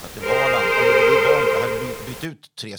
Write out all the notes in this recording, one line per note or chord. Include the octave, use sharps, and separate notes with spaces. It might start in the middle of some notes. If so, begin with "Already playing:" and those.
G#4 A#4 C5